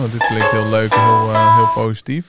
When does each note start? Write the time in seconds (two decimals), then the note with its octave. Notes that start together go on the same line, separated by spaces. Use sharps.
0.21 G#5 A5
0.40 G#4 A4 C5 C#5
0.91 G3 B3 D4 E4
1.35 E4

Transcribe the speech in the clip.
Want dit klinkt heel leuk en heel, heel positief.